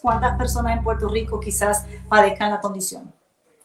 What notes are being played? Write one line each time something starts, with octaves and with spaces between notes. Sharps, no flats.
C2 F#2